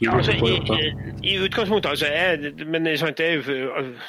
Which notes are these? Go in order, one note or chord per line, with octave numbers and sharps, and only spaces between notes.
G1 C2 A2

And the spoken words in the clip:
Ja, altså, i. I utgangspunktet, altså, er, men sant, er jo,